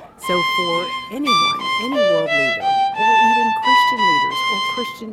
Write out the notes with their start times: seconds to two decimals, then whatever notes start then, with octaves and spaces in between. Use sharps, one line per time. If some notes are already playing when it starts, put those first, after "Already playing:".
0.25 C6
1.27 D6
1.62 C6
1.95 D5
2.29 E5
2.63 G5
2.97 A5
3.64 B5
3.98 B5
4.33 C6